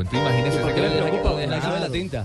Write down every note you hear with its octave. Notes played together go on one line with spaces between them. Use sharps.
G2 A#4